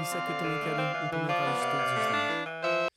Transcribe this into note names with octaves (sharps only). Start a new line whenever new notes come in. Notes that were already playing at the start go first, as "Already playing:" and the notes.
Already playing: F3 D5 F5
C4
D3
D3
A3
C4
E3
E3
F3 D5 F5
B3
C3
C3
A3
D4
E3
E3
F3 C5 E5